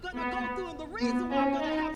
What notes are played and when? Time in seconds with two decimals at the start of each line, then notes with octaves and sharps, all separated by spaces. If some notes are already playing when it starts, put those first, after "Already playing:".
0.15 B3
1.01 B3
1.30 C#4
1.59 D#4